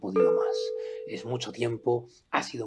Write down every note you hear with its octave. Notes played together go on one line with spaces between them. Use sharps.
A4 B4